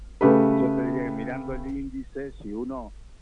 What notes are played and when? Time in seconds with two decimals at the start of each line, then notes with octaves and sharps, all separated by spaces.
0.21 C#3 A3 G4 B4